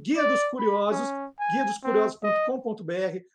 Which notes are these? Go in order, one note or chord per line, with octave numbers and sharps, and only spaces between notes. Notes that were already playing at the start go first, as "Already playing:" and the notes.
D5
B5
C#4
G#5
C4
D#5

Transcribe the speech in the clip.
Guia dos Curiosos, guiadoscuriosos.com.br.